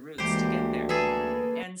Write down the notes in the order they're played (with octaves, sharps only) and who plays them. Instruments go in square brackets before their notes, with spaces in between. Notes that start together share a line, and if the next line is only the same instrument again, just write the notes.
[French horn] D2 [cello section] E3 G#3 A#3 [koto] G4 C5
[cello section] A#3 [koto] G#4 A4 E5 [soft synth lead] B4